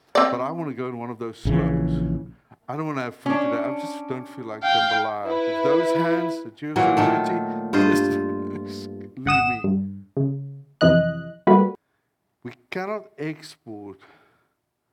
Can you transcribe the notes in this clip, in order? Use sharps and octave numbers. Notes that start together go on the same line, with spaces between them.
C4 D5
A#1 C#3 E3
C#4 D4
F5 G5
E4 B4
A#2 E3 F#3 A#3
A#2 D#3 A3
G2 F4 C5 D#5
G#1 F#5 D#6 E7
G2
C#3
F2 C3 E3 D#5 F#6
G3 A3 A#3 F#4 B4